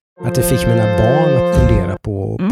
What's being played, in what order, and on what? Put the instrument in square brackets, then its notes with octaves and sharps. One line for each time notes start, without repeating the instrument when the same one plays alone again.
[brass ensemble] F3 A4 C5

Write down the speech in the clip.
att det fick mina barn att fundera på, Mm.